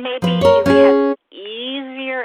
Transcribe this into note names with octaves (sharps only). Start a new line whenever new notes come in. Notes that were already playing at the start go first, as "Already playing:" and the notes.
F3 B4
A#4 C#5
C#4 G#4